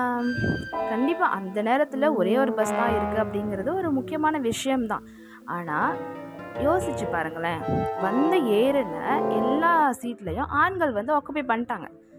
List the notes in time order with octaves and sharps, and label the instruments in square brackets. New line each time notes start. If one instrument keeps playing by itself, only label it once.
[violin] G6
[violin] A3 [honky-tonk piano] E5 G5 B5
[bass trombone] A3
G#3
A#1
F#3
[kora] C#4
E3
D#4
D5
F4
A#2
A#3
E3
[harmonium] A4 E5 G5
E3 F#3 F4 G4 E5 A#5
F3
D4 B4
C#3 E3 A3 C4 F4 G4